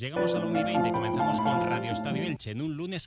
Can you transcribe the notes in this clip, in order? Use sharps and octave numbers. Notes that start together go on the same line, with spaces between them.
F3 B4 D5
A2
A2 D5 F5
F3 F5 A5
F3 G5 B5
A2
F5 A5
A2
B5
F5 A5
F3
G3
A2
G3